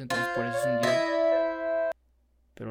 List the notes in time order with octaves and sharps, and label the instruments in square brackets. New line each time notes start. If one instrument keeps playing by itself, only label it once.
[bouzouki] F4 [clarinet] C5
[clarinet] C#5
C#5
D5
[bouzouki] E4 [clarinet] D#5
[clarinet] D5
C5